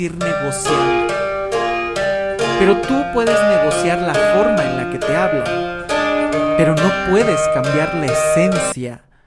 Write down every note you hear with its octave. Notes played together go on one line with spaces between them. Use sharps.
G3
A#3 F4 G#4
G3
A#3 F4 G#4
G3
A#3 F4 G#4
F3
G#3 D4
F3
G#3 D4
F3
G#3 D4
F3
G#3 D4
D#3
G3 C4
D#3
G3 C4
D#3
G3 C4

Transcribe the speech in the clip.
ir negociando. Pero tú puedes negociar la forma en la que te hablan, pero no puedes cambiar la esencia,